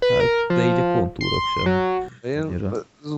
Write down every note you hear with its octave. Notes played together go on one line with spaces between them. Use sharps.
B4
A#4
F3
C6
F#3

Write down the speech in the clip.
Hát, de így a kontúrok sem. Én,